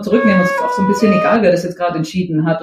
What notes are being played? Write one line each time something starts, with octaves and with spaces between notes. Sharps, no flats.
C#5
B4
D#5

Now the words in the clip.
zurücknehmen. Uns ist auch so ein bisschen egal, wer das jetzt gerade entschieden hat.